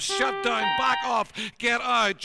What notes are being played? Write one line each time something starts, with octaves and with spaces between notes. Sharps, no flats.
G4
G5 A#5